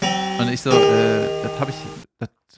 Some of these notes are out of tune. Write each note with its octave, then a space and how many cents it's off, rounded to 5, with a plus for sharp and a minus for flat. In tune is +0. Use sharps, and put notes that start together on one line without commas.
F#3 +45 C4 +0
D#3 +0 G4 +40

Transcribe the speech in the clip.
Und ich so, äh, das habe ich, das,